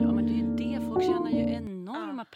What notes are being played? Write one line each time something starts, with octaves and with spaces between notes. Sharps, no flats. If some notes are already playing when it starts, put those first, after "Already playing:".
Already playing: F2 D#3 A#3 D4
F#4
F4
D#4
F2 D3 A#3 D4